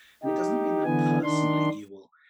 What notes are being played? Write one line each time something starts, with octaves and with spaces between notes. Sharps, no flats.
D#4 G4
D3 E3 B3 G#5
D#3 D4 C6